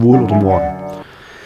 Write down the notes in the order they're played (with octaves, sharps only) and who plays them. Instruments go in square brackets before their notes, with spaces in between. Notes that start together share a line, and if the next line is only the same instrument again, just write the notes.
[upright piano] F#2 D3 F#3 [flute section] D5 F#5
[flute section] E5 G#5
D5 F#5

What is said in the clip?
wohl oder morgen.